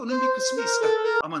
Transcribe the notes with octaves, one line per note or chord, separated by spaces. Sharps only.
C5
A#4
A4
A#4